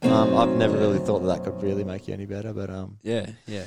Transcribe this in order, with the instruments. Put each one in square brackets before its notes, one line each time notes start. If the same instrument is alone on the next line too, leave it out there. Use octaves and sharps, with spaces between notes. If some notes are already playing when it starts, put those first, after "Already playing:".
[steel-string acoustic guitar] F#2 B2 A3 C4 C#4 D#4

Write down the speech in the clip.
Um, I've never Yeah. really thought that that could really make you any better, but um, Yeah, yeah.